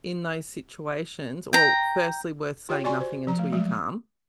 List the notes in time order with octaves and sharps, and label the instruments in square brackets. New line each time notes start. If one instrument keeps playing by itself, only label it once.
[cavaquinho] G5 A#5
[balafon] F4 G4 C#5 G5
F#4 D5 G#5 C6 C#6
C5
F3 A#5
A3
F3 F#3 G#3 A3